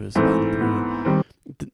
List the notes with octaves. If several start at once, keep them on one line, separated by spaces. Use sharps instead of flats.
G#2 E3 A3 C4
B3
D#3 G3 C4